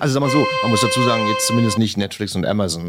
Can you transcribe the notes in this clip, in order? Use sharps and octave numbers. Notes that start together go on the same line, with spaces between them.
C5 C6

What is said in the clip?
Also sag mal so, man muss dazu sagen, jetzt zumindest nicht Netflix und Amazon.